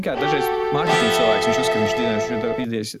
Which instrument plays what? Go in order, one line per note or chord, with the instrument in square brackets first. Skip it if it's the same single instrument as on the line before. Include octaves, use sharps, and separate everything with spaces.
[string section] F#4 G4 [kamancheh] A4
[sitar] F3 B3 G4 [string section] E5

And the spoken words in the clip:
Kā, dažreiz mārketinga cilvēks viņš uzskata, ka viņš dizainers, ir idejas.